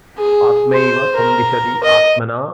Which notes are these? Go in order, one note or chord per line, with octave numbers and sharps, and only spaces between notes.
G#4
C5
A#4
D#5